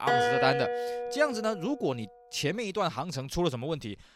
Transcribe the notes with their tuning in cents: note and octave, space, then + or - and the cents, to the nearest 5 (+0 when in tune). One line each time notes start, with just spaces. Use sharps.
B3 -40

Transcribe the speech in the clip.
阿姆斯特丹的。这样子呢，如果你前面一段航程出了什么问题，